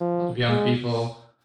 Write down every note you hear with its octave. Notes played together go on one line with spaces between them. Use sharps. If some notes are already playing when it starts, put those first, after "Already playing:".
Already playing: F3
G#3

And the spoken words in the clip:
a lot of young people,